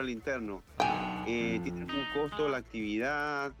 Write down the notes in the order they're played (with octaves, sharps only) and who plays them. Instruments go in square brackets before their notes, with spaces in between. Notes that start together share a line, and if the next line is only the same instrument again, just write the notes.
[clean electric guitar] B1 B2 D3 [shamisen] G5 G#5
[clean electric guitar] F2
D#4
G#3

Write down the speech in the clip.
el interno. Ajá. Eh, ¿Tiene algún costo la actividad?